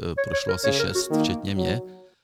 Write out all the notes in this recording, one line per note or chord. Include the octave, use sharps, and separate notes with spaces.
C#5
C#5
A#4
C#3 C#5
A#4
F#4
D#3 A#3
F#3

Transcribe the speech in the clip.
prošlo asi šest, včetně mě.